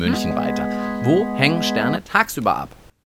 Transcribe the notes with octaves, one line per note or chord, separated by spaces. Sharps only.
G#3 B3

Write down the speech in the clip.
München weiter. Wo hängen Sterne tagsüber ab?